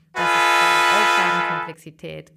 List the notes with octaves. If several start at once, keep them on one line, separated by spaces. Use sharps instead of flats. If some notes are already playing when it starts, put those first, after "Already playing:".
F4 A4 B4 D#5 G#5